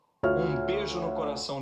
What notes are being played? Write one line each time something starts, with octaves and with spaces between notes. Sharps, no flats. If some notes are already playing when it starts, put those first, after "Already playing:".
D2 F4 F#4 C#5 F6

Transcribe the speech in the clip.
Um beijo no coração